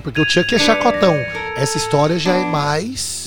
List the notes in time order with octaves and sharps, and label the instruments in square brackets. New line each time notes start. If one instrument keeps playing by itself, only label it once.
[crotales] G#6 D#7 F7
[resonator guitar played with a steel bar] G3 D4 B4 [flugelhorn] D5 [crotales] C#7
[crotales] A#6
[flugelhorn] A4 [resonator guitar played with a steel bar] A#4
[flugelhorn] B3 [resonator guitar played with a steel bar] D4